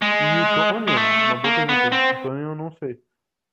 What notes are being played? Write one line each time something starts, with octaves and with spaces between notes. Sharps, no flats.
G#3
G#3
A3
A#3
B3
C4